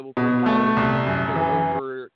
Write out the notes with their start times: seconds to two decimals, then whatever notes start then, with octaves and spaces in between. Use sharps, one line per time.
0.17 B2
0.46 A3
0.77 C2
1.07 F#2
1.36 E3